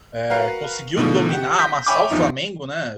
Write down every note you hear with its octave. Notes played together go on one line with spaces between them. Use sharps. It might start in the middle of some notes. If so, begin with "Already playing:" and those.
F#4 A#4 B4 F5
G#2 B2 D3 F3 A3
G4 F#5
G6 A#6 B6
C#5 E5 G5 G#5 B5 D6
E2 G2 F3 D#4 A#5